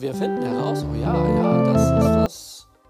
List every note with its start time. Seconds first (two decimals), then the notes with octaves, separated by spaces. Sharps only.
0.14 G3
0.22 G4
0.37 B3
0.52 G4
0.59 D3
0.82 D2
1.05 F3
1.14 B4
1.28 A3
1.44 D5
1.52 C3
1.75 E2 E5
1.97 A3 D5
2.05 E5